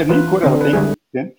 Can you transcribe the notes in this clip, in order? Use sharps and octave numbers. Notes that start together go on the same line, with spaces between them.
E3 F4 B4
D3 C4
B4
D3 G3 G#3 E4 G#4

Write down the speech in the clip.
nem cor ela tem?